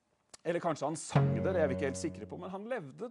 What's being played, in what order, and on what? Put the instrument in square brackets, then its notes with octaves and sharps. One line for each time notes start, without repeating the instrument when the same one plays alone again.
[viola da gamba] F#2 [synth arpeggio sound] C#3